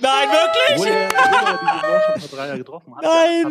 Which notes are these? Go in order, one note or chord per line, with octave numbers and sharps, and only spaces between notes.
G#4
E5
A4
G5
C#6
D#5